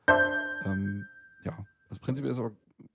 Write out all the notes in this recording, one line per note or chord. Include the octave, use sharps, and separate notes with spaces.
D4 C5 E5 G6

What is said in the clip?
Ähm, ja, das Prinzip ist aber,